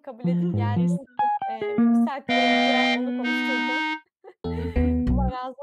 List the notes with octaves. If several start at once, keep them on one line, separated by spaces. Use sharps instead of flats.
F3
G#2
F3
G#5
G5
G#4
A#3
B3 D#5 F5 G5
D#4
E2 A4
D#2 B3
B1